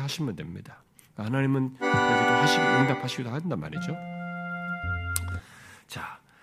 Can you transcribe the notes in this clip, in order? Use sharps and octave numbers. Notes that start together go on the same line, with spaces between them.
B3 D4 G4 F#5 B5 F#6
F3 F5
F2